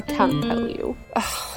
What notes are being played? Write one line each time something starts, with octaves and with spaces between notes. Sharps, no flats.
D4
C4
D3
A#3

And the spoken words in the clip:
can't tell you.